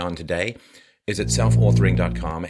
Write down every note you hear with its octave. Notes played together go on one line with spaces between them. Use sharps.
A#1